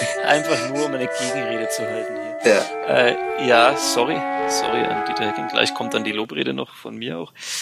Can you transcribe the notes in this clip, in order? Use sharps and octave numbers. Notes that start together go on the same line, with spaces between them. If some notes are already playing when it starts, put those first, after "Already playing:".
Already playing: D5 E5
G4
E4
D#5
E4 D5 E5
B4
G4
A4
F#4
D#4
D#4 F5 G5
A4
F#4
A4
E4
C#4
C#4 F#5 G#5
A4
E4
G#4
E4
C#4
C#4
G#4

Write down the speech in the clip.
einfach nur, um eine Gegenrede zu halten hier. Ja, äh, ja sorry. Sorry an Dieter Hecking. Gleich kommt dann die Lobrede noch von mir auch.